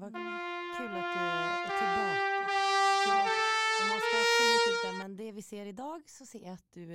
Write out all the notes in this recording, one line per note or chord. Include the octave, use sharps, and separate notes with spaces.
F4
F4
G4
G4
A4
A#4